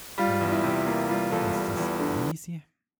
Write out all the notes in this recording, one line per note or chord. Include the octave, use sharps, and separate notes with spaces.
G3 F4
E2
E4
C3
A#3 F4
G3 F4
E2 F4 A4
G3
E2
D3